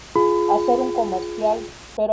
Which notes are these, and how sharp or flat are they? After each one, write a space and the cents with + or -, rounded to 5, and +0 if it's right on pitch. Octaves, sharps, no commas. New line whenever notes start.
F4 +0 G#4 +15 B5 +30